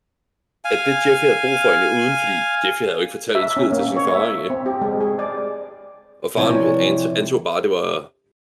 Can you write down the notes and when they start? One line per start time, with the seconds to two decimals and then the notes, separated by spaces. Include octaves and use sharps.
0.65 F5 G#5
3.35 E5
3.57 C#4
3.72 A#3
3.96 C#5
4.14 E5
4.50 C4
4.66 G4
4.82 G#3
5.01 G#4
5.19 D5
6.37 C3 E3 F3 G3 C#5 G#5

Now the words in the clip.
at det Jeffrey havde brug for egentlig uden, fordi Jeffrey havde jo ikke fortalt en skid til sin far egentlig. Og faren antog bare, at det var